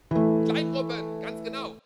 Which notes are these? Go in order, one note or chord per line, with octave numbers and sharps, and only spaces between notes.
E3 A3